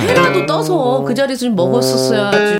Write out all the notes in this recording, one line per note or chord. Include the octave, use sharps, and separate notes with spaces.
C#3 G3
F3
G3
D#3
C#3
C3
G#3